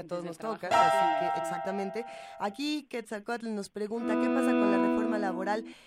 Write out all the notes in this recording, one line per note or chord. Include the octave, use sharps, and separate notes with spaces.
E5 F5 G5 A#5 E6
B3 E4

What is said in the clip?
a todos nos toca. así que, exactamente. Aquí Quetzalcoatl nos pregunta, ¿qué pasa con la reforma laboral